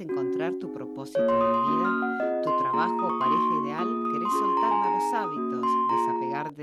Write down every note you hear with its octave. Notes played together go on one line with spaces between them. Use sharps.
C#4 F#4
C4 D#4 G#4
A#3 F4 G#4 C#5
C6
D#6
C6
A#3 C#4 F#4 D#6
F6
F#5
C4 F4 G#4 D#5
C6
A#3 F4 G#4 A#5
D#6
C#6
A#3 D#4 F#4 C6
C#6
A#3 F4 G#4 D#6
D#6
C6
C#4 F4 G#4 C#6
C6
A#5
G#5
C4 D#4 G#4 A#5
D#6
A#3 C#4 F#4
C6
A#3 F4 G#4 A#5
A#5